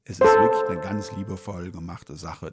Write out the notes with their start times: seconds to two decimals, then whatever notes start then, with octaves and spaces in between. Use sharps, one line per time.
0.21 A4 C5